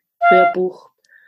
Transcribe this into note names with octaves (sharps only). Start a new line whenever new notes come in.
F5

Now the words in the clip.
Hörbuch